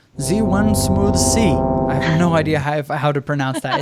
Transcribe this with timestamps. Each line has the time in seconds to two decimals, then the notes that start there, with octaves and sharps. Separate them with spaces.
0.17 G1 E2 C3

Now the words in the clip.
Z1 Smooth C. I have no idea how, how to pronounce that.